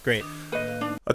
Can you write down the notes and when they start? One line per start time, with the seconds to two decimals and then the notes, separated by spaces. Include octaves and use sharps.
0.21 D#3 D4 D#6
0.52 A2 A#3 B4 D#5 G6
0.68 F5
0.81 A3 D4 D#4 A5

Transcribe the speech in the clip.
Great. a